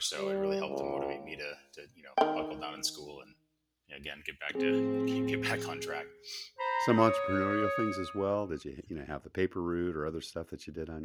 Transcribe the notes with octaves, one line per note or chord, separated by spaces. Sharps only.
G3
C#2
D#3 G5
A2 F3 C4 G#4
C5 A#5 B5
C#5 D#6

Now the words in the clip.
So it really helped to motivate me to, to you know, buckle down in school and you know, again, get back to get back on track. Some entrepreneurial things as well. Did you, you know, have the paper route or other stuff that you did on